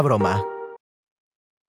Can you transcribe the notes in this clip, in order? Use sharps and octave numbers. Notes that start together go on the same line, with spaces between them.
G4 A#4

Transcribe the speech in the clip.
broma.